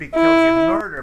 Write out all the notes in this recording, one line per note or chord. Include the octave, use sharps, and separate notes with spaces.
E4